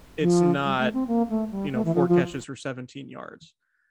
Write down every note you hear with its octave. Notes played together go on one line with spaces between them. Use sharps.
F3
G3
A3
C4
A#3
A3
G3
A3
E3
F3
F3